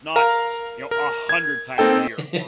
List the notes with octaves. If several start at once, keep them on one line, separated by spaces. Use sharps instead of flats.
A#4 F5 A#5
A#4
G#6
A#3 C4 D#4 A4 G5